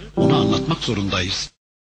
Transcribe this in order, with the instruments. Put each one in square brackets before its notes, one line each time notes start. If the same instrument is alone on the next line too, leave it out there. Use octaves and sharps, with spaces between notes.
[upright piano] C3 E3 G3